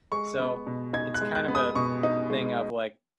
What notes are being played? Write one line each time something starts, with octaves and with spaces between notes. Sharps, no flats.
G#3 C#6
B3
B2
D#4 G#6
F#6
G#3
F#6
B3
D#6
B2 C#6
D#4
G#3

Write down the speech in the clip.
So it's kind of a thing of like,